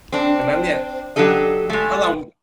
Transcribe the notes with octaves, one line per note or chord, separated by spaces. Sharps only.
C4 D4
F#3 D4 G4 A4 D#5
G#3 A3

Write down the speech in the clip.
ดังนั้นเนี่ยถ้าเรา